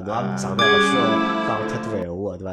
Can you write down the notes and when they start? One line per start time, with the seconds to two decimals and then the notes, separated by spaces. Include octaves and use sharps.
0.14 C3 G3
0.59 G3 C#4 G#4 F#5 D6 G#6
0.96 F3 A3 E4
1.60 D3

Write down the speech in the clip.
侬上班勿需要讲太多闲话个，对伐？